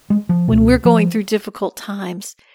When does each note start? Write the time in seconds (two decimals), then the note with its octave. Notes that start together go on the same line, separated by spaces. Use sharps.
0.10 G#3
0.29 F3
0.48 C#2 B2
0.85 F3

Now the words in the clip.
When we're going through difficult times,